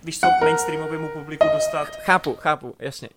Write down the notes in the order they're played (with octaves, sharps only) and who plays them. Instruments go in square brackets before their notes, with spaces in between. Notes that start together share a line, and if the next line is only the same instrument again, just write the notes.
[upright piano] F#5
A#4
D#5